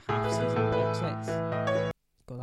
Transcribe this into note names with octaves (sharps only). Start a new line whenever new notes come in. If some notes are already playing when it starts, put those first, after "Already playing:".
A2 G#4
B4
E3
B4
A2 A4
B4
E3
A2
E3
A2 D#5
C#5
E3